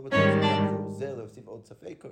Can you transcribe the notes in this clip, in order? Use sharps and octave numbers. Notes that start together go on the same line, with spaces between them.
G#2 D#3 G3 C#4 C#5
D4 D5